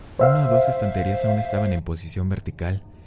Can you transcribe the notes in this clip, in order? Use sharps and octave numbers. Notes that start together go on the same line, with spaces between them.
C5 E5 F5